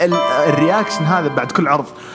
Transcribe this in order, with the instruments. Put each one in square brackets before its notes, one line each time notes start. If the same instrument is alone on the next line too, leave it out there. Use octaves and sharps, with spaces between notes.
[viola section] G#3 G5 C6 [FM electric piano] D5 E5 [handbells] B5 D6